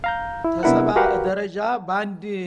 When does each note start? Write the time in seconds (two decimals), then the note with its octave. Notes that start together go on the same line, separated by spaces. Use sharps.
0.04 F5 A#5 G6
0.44 E4
0.63 C3 B3 D4 E4 A#4 F#5
0.96 F#4 G4 A#4 B4 F5 F#5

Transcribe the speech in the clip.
ተሰባ ደረጃ በአንድ